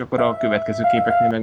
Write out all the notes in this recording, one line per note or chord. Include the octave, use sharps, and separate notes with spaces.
E5
F5
E5
F5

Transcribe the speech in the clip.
akkor a következő képeknél meg